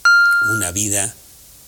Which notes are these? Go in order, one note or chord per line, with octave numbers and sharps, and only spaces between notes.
F6